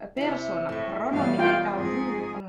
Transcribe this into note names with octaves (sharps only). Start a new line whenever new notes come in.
C3 E4
A2 A3 C#6
A1 B2 G3 F5
F4 G5
G#2 F3 C4 G#4